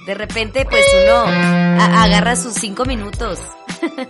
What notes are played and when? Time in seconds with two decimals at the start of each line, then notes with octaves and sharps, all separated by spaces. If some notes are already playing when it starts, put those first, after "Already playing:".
0.73 C#5
1.26 F3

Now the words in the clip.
De repente, pues uno agarra sus cinco minutos.